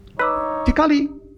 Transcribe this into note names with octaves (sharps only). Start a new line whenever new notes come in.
D#4 B4 C#5 D6 E6 B6